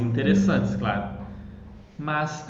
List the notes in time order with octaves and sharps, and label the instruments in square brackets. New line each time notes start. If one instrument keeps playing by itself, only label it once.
[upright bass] G#1 D2 [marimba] G3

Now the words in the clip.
interessantes, claro. Mas